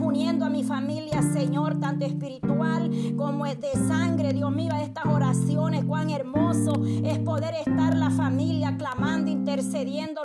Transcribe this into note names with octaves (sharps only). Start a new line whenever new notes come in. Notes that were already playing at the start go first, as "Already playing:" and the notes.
Already playing: A#2 A3 C4
D3 F3 A3 D4
D3 G3 A#3
A2 G3 C4
C3 F3 A3
A2 G3 A#3 D4
A2 F3 C4
A#2 G3 C4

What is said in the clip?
uniendo a mi familia, Señor, tanto espiritual como de sangre, Dios mío, estas oraciones, cuán hermoso es poder estar la familia clamando, intercediendo